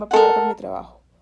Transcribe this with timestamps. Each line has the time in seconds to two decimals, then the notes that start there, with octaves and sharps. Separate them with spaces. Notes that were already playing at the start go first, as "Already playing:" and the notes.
0.11 F#5
0.13 A4
0.16 A#4